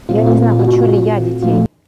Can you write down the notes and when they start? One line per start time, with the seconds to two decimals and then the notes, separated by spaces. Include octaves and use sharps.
0.09 A#2 A3 C4 F4
0.26 F4
0.43 F4
0.59 F#4
1.43 A#2 F3 A3 F4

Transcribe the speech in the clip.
Я не знаю, хочу ли я детей.